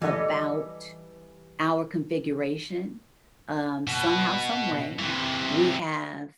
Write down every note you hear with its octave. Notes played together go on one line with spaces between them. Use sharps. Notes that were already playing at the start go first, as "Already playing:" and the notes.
E3 G3 A4 B4 D#5
B2
C3 E3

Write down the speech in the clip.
about our configuration. Um, somehow, some way, we have